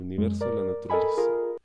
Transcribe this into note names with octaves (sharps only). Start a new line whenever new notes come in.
F#2 G#3
A#4 D5
A4 A#4 D#5 G#5 B5
F4 G#4 A#4